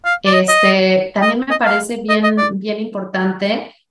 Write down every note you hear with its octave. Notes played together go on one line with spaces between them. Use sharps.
F5
D5
D#5
D#5
D#5
D#5
F5
D#5
D#5
D5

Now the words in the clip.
Este, también me parece bien, bien importante